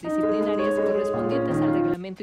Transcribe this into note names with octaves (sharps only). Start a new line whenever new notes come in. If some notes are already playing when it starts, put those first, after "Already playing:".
D#4
G#3
G#3
C#5
G#3
G#4
A#2
C#4
D#3
F4